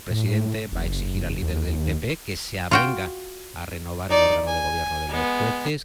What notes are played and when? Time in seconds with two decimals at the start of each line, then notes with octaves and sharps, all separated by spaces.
0.11 A2
0.72 F#1
1.43 D#2
2.71 F4 F#4 G5
4.09 D#4 D5
4.47 G#5
5.09 G#3 B3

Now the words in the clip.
presidente va a exigir al líder del PP que se avenga a renovar el órgano de gobierno de los jueces,